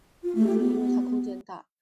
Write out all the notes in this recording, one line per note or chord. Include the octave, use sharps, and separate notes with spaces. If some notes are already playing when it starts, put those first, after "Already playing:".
F4
A3
G4
B3